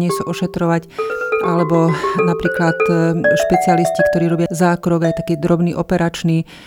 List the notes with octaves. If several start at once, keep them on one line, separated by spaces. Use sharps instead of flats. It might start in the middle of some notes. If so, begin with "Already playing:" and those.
G4
A4
B4
B4
A4
G4
F#4
F#4
F#4
G4
A4
C5
C5
C5
A4
D5
E5
F#5
F#5
E5
D5
E5